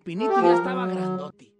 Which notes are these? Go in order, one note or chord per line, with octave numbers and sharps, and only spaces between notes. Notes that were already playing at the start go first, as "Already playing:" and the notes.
A3
G4
F3
A#4
F#3